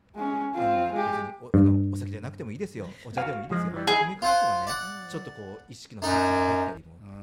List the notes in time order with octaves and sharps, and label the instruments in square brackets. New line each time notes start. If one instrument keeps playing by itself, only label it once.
[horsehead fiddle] G#3 C#4
C4 F4
G#3 G4
[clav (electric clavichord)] G2
[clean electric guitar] F#4 F5
F3 G#3
E3 G3
[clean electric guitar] D#4 E4 [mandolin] G#4
[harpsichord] F4 C5 F#5
D5 F#5
[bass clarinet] F#2 [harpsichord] D4 D#4 A#4